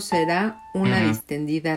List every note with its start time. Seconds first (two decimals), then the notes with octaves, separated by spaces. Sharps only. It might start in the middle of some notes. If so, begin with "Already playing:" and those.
0.12 A5
0.86 B2
0.97 A2